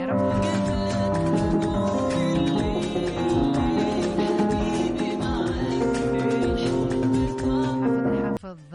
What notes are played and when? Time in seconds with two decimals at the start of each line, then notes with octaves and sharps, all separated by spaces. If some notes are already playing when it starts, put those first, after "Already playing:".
Already playing: C4
0.11 G2
0.31 G2
0.52 G2
0.72 G2
0.92 G2
1.12 E3
1.33 G#3
1.53 G#3
1.74 G2
1.94 C4
2.14 E3
2.35 C#3
2.55 G#3
2.75 F3
2.95 F3
3.16 E2
3.36 C#3
3.56 E2
3.77 G#3
3.97 F3
4.18 G#3
4.39 G#3
4.59 E2
4.79 F3
5.00 G#3
5.19 E2
5.40 F3
5.60 C3
5.80 A#3
6.02 C3
6.21 A#3
6.42 F3
6.63 C3
6.83 C3
7.03 C3
7.24 C3
7.43 C3
7.64 C3
7.85 A#3
8.05 C#2